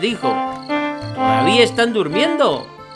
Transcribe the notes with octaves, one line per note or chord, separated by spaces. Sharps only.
C4
D4
C4
D4